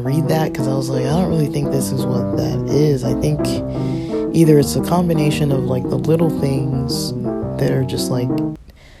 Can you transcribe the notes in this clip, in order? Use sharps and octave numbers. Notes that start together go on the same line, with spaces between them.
C3
F#3 B3 F#4
E3
A3 D#4
E3
B3 D#4 A4
D#2
D#3 A3
E3
G3 B3 E4
G2
D#3 G3 B3
G2
D#3 F#3
B2
A3 D#4 F#4 A4
B2
A3 C4 D#4
C2
B2 G3 C4 E4
C2
C3 D#3 F#3
E3
A3 D#4 A4
E3
A3 E4
D#2
D#3 G3
D#2
D#3 G3 D#4 G4
D#2
D#3 F#3 B3 F#4
F#2
D#3 F#3
A2
F#3 C4 D#4
E2
C3 D#3
D#2
D#3 G3
B2
A3 E4 G4
C2
C3 F#3
F#2
F#3 C4 E4
C3
D#3 A3 D#4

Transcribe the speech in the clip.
read that because I was like, I don't really think this is what that is. I think either it's a combination of like the little things that are just like